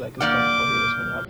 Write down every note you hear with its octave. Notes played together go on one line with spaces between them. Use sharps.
A#3 D5 F#5 D6 F6 G6